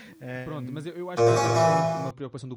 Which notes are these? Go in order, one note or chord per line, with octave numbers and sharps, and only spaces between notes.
A#2
C3
C#4
A#2
E3